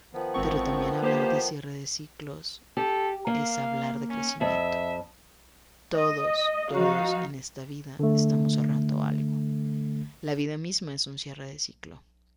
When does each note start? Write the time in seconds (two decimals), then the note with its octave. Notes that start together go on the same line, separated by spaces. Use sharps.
0.13 D#3 F3 B3
0.34 G#1 C4 C#6
1.03 A#3 G4 C5
2.77 G4 A4
3.27 A#3 F5
4.10 C#4
4.41 F2 E5
5.95 D#5
6.71 F3 D#4 F#4 F5
7.99 D3 A3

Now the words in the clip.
Pero también hablar de cierre de ciclos es hablar de crecimiento. Todos, todos en esta vida estamos cerrando algo. La vida misma es un cierre de ciclo.